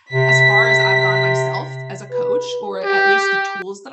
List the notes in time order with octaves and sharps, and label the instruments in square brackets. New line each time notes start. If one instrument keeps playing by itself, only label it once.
[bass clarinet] C3 [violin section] B6
[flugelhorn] B4
[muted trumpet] G4